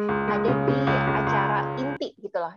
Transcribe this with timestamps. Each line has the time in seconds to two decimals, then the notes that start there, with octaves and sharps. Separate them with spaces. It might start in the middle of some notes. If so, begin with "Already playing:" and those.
Already playing: G#3
0.09 C#2
0.28 G#3
0.48 C#3
0.68 C#3
0.87 C#2
1.07 C#2
1.27 C#2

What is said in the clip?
ada di acara inti gitu loh.